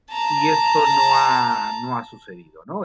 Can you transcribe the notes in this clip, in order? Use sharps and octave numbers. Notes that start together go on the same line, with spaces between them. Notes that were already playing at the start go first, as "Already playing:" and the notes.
A5 A#5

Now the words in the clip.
Y esto no ha, no ha sucedido, ¿no?